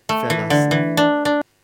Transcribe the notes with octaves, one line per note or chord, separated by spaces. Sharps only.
A3
E3
D3
E3
D4
D4